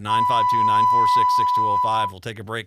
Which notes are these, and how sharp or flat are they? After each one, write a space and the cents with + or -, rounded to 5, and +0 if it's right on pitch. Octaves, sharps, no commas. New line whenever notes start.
B5 +10